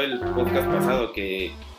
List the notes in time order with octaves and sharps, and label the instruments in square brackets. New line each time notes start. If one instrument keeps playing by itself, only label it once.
[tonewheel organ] F#4
[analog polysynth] F#2 [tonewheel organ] F4
[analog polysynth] G3
D#3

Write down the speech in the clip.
el podcast pasado que